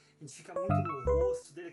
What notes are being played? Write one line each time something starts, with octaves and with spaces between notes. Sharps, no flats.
C#5
G2 D3 E5 F5 D#6 E6
C#6 E6
C#2 B4 C6
B4